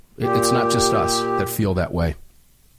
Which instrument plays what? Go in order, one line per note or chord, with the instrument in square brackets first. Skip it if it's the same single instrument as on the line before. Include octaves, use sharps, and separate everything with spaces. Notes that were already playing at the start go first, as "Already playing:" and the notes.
[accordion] A#2 G4